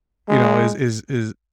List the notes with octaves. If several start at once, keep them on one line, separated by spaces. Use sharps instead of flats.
G#3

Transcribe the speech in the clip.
you know, is is is